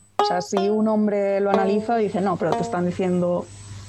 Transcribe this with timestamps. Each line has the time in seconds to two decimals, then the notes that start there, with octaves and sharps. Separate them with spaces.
0.19 G#4
0.57 F4
1.54 A3
2.52 A#3